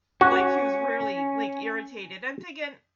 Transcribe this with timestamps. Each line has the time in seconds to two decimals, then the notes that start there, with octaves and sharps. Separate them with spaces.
0.21 C#4 F#4